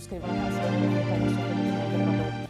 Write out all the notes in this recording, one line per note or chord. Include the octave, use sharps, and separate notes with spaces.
A#2 G3 D4 F5
C5
D5
F5
G5
G5